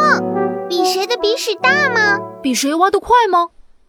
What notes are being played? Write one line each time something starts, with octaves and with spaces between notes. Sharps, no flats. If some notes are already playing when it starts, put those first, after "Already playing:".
Already playing: A2 F#3 B3
G4
F#4
E4
A2 F#3 A3 F#4
E4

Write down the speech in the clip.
汪，比谁的鼻屎大吗？比谁挖得快吗？